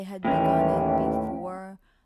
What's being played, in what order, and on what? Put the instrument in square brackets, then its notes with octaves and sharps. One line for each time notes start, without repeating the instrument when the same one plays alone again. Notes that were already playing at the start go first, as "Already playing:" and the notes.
[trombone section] A1 D#2 E3 [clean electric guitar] A2 C#4 [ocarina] G5